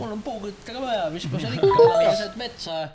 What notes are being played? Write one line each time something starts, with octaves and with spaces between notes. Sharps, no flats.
G4
B5
A#4
A5
E5